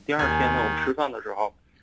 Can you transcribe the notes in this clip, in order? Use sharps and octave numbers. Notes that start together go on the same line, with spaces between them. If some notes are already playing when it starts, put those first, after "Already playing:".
D#2 D#3 G#5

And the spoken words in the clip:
第二天呢，我们吃饭的时候，